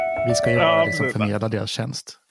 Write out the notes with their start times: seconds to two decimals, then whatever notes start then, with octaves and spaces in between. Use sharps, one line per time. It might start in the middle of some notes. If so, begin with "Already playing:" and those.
Already playing: E5 F#5 C#7
0.16 E5
0.29 D5
0.43 C#5 B6
0.57 D5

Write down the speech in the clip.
Vi ska ju ja, bara liksom förmedla deras tjänst.